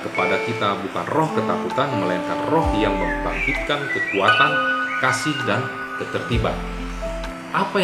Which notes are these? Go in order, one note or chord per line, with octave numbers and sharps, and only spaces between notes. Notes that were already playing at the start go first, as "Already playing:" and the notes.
A4 C#7 D7
A3
D4
D#6 F#6